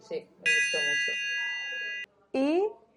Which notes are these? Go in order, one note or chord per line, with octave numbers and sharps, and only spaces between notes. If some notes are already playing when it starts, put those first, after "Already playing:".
G#6 B6 D#7 F7